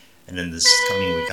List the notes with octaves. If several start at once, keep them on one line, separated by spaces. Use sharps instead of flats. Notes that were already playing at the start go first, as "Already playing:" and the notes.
B4 B6 G7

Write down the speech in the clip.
and then this coming week